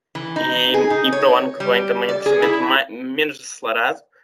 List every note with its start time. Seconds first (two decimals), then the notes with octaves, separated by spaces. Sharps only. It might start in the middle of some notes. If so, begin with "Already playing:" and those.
0.15 E3
0.36 D#4
0.74 G#4
0.90 D#4
1.13 C#5
1.60 G3
2.09 D5
2.26 G#4
2.42 E4